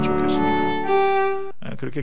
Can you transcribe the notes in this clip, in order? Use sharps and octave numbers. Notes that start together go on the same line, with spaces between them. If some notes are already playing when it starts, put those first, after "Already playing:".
Already playing: D2 D3 F#3
A4
G4